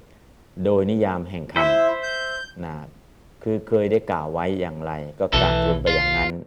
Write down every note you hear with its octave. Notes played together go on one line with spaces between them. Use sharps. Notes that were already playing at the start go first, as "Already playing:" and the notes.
E4 C5 E5
G6
B1 E3 A4
F4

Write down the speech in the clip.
โดยนิยามแห่งคำนะคือเคยได้กล่าวไว้อย่างไร ก็กราบทูลไปอย่างนั้น